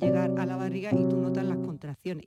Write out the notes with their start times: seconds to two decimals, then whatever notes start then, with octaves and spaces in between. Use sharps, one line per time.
0.02 C3 F#3 D5
0.91 C3 F#3